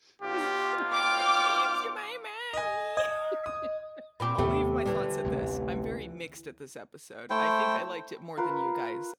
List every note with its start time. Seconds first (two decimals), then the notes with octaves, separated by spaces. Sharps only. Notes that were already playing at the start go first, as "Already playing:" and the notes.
0.22 B1 F4 G4
0.93 G5 D6 F6
2.53 D#5 G#5
2.97 D#5 G#6
3.46 D#6
4.20 A#2 C4 G4 B5 D6
4.38 D#2 C3 A3 B3 C4 G4 E5 G5
4.86 D3 E3 G3 D4
5.24 A1 D2 C3
7.30 A3 E4 C5 G5
8.37 F4 A#4 B4